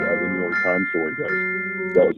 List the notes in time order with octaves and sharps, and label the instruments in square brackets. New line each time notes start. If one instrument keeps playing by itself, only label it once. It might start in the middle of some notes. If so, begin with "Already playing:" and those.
Already playing: [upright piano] F3 G3 G#3 A#3 [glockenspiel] F6 A6 C7
[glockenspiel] F6 A6 C7
[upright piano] F#3 [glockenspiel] F6 A6 C7
[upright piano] G3
F#3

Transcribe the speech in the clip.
uh, the New York Times story goes. That was